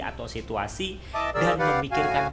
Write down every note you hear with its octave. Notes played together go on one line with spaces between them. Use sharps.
E3 D#5 E5 A5 D6
D#3 F#3 G#4 A#4 D5 E6
G4 B4 D5 F5 F#5
A2 F#4 F5 G#5